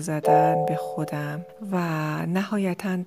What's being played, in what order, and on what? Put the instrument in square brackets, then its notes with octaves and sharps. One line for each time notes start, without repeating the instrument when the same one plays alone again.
[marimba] A4 C5 D5 E5 F#5 A5